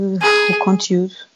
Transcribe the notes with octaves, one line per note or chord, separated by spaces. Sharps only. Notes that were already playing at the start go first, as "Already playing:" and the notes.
G#4